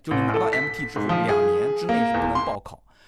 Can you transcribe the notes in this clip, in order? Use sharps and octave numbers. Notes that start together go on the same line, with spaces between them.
A1
A4
B6
G#2
F3
G#4
A#3
E2
C6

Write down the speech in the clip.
就你拿到 MT 之后，两年之内是不能报考，